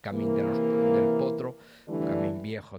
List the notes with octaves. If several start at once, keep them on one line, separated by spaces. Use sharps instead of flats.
C3 E3 A#3
D3 E3 G3 A3 D4